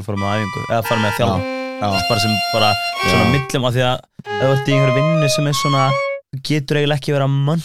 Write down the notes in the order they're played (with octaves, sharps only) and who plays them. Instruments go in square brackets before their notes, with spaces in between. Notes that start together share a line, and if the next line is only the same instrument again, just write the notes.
[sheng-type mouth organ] B5 D6
A#4 G#5 A5 B5 F6 G6
[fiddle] C4
F5 F6
G4 C#6
[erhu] G#4
[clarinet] D#5 [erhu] C6
[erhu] D#6
C#6
[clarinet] C#5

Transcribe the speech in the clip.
og fara með æfingu eða fara með að þjálfa. Já, bara sem bara svona millum af því að Mhm. ef þú ert í einhverju vinnu sem er svona getur eiginlega ekki verið að